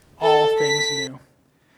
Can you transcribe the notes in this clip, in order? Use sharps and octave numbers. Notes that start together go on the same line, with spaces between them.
A4
B6